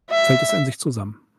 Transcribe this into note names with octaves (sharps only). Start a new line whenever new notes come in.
E5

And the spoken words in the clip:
fällt es in sich zusammen.